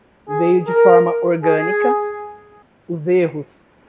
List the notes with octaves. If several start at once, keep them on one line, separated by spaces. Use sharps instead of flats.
G#4
A#4
G#4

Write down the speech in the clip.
veio de forma orgânica, os erros